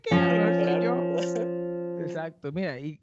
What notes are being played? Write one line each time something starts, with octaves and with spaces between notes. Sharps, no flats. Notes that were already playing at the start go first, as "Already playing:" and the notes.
F3 C#4